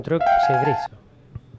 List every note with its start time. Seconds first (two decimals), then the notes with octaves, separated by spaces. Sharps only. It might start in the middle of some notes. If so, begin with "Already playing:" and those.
0.20 E5 F5
0.27 G5
0.32 F#5
0.43 G#5
0.54 G#5
0.65 A5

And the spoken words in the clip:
truc, c'est vrai, ça.